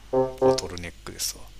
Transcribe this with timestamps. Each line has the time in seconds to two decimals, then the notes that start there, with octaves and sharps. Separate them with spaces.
0.13 C3
0.41 C3